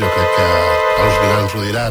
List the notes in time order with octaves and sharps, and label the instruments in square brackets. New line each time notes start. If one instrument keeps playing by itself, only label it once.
[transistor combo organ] A4 B4 C5 D#5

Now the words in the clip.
jo crec que a l'hospital ens ho dirà,